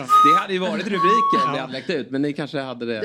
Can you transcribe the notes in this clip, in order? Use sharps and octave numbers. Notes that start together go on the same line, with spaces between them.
D#6
C#6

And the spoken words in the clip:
Det hade ju varit rubriken om det Ja. hade läckt ut men ni kanske hade det.